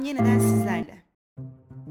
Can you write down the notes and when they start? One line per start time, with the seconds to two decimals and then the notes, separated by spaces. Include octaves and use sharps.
0.19 A2 G4 F5